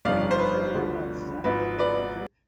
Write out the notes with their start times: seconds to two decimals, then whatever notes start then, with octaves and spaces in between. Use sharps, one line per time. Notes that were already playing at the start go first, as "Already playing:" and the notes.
0.05 G1 F2 D#3 D5 F5
0.31 C5
0.39 B4
0.74 D2 D3 F3
1.44 G#1 G#2 F3 B4
1.78 B4 D5